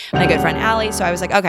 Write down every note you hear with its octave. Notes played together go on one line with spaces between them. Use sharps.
D#1 D2 F#5 G6 F7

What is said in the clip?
My good friend Allie. So I was like, okay,